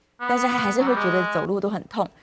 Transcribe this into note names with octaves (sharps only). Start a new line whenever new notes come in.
B3
F#3
G3
G#3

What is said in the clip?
但是他还是会觉得走路都很痛。